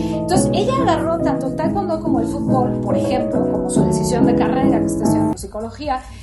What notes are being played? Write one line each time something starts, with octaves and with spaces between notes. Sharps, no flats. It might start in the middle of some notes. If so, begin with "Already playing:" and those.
Already playing: G#2 E3 A3
D#5
C#2 B2 G#3 D#4 C#5
A2 F#3 B3 E4
C#3 E3 B3 D#5
A2 G#3 D#4
G#2 E3 A3 C#4 E4
B2 G#3 D#4
A2 G#3 D#4 C#5
C#5
D#5
C#3 F#3 B3 D#4 E5
D#2 D#3 F#3 A3
C#3 E3 G#3 B3 E4
G#2 E3 G#3 C#4 E4
G#2 D#3 A3 D#4 G#5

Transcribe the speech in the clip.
Entonces, ella agarró tanto el taekwondo como el fútbol, por ejemplo, como su decisión de carrera, que está estudiando psicología,